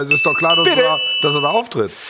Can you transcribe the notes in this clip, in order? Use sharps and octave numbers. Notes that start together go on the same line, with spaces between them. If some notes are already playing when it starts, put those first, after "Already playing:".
E7
F#7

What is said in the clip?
Also ist doch klar, dass, er da, dass er da auftritt